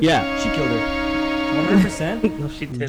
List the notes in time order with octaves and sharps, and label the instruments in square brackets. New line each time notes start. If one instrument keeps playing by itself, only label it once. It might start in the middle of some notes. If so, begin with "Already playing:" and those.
[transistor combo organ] C#4 C#5 F5 [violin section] D#4